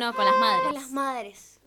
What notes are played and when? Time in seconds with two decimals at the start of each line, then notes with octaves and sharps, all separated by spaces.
0.15 C5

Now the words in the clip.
no, con las madres. Con las madres.